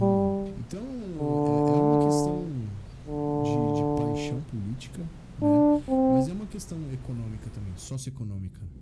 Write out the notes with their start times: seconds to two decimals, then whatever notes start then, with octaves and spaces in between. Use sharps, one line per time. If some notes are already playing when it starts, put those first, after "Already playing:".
Already playing: G3
1.18 D3
3.07 D3
5.42 D4
5.89 C4